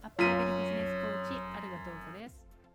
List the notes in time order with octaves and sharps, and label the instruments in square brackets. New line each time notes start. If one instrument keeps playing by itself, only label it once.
[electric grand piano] F#2 B6 D#7 [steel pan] F4 A#5 [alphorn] C#5